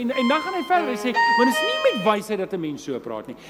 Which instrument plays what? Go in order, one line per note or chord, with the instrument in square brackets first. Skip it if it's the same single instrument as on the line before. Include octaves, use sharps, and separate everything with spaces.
[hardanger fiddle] C6
G#3
A#5
D#5